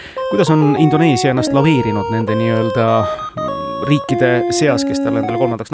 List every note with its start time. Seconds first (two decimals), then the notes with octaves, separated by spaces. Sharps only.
0.17 C5 C6
0.47 A#4 A#5
0.62 G#4 G#5
0.77 F#4 F#5
1.37 D#4 D#5
1.47 C#4 C#5
1.57 A#4 A#5
2.28 C5 C6
2.88 D#5 D#6
3.18 D#6
3.37 D#5 D#6
3.48 C#5 C#6
4.09 F4 F5
4.68 C#4 C#5
5.23 F#5
5.28 F4 F5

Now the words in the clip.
kuidas on Indoneesia ennast laveerinud nende nii-öelda mm, riikide seas, kes talle endale kolmandaks